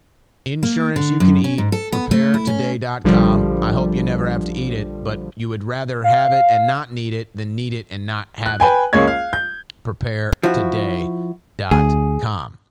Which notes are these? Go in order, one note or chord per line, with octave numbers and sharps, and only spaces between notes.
A#3
D3
F#2
C#4
G#2
A4
B3
A3
E4
C#4
A#1 D3 F3 G3
F5
F#6
B4 G5 G#5
C#2 G#3 A#3 C#4 C#5 G#6
F5
G6
F3 E4 F#4
D2 G#4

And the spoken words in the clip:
Insurance you can eat, preparetoday.com. I hope you never have to eat it, but you would rather have it and not need it than need it and not have it. Preparetoday.com.